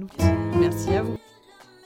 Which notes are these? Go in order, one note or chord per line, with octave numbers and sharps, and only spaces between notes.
G#2 E3 E4
F4
G4